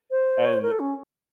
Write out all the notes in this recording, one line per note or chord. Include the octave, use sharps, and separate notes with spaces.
C5
C#5
C5
A#4
A4
C#4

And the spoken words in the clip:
and